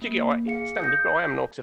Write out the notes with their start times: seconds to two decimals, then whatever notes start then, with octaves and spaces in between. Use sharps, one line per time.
0.02 A#3
0.46 G#4 F5 C#7
0.80 D#6 G6 A#6